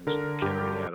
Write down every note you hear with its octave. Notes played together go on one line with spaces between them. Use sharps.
D3 A#4
G2 G4